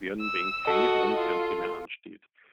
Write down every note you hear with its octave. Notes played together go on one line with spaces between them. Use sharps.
E6
F#4 A4 D#5
F4